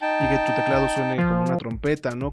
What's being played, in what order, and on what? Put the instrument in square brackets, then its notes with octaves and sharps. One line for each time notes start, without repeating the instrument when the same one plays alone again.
[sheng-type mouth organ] D#4 G5 A5
[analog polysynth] F3